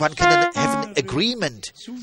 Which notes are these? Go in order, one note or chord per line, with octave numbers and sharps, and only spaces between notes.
F4
C#4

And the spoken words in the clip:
one can have an agreement